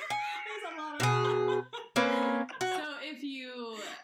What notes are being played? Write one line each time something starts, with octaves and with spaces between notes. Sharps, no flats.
G#5
B2 G#4
A#3 C4 C#4 B4
F#4